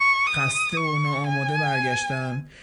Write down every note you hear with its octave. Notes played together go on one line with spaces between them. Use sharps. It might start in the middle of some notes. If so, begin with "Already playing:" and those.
Already playing: C#6
D#6
C#6
G#5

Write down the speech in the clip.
خسته و ناآماده برگشتن.